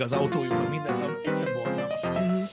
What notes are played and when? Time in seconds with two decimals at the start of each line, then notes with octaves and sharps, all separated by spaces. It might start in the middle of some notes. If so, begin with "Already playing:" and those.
0.13 F2 C3 F3 A3 F#4
0.32 F4
0.50 G2 D3 F3 A#3 F4
0.89 A#2 G3 B3 F#4
1.08 A#4
1.27 D#3 G3 C4 B4
1.46 C5
1.65 C#3 F3 G#3 C4 C5
1.78 D5
1.91 D#5
2.03 F2 C3 F3 D#5
2.16 E5
2.29 E5